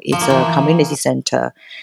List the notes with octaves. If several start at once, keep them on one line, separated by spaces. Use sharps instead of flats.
F3
A#3
E3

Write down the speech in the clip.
It's a community center.